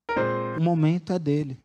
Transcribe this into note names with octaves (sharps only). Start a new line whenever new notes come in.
A#4
A#2 G#3 C4 C5